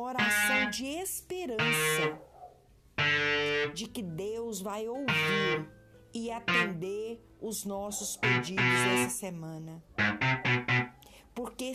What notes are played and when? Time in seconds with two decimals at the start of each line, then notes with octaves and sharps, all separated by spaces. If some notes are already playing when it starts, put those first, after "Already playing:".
0.19 G#3
1.60 D#3
2.99 D3
5.09 D#3
6.49 F3
8.24 B2
8.58 B2
9.99 G#2
10.22 C3
10.46 B2
10.69 B2